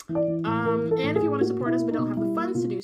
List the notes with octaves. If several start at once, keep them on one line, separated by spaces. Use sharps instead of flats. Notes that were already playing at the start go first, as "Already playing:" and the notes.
E3
D5
E3
A2
E3 A#4
E3
A4
A2
G#4
A2
A#3 F#4
B2
E4
A#3
D#4
B2
G3 E4
A#3
B2 F4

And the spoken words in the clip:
Um, and if you want to support us but don't have the funds to do